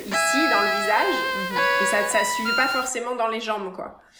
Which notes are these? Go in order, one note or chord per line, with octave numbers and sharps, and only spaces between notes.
E5 G#5
C5
B4 C#5
B5
F6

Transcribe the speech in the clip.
ici dans le visage Mhm. et ça ça suivait pas forcément dans les jambes quoi.